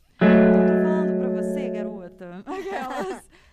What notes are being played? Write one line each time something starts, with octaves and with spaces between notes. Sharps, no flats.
F#3 G#3 A3